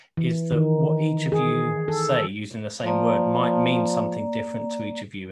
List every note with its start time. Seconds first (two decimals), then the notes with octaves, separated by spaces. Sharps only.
0.17 E3
0.52 D#3
1.32 G#4
1.88 A4
2.85 F3 A#3 D5 A#5